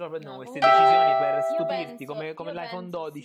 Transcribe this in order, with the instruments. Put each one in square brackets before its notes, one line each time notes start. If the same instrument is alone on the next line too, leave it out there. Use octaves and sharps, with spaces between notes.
[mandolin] G4 E5